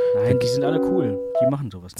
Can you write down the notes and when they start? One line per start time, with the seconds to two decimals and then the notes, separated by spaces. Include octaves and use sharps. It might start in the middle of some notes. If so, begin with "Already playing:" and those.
Already playing: B4
0.64 C#4 F#4
1.35 E5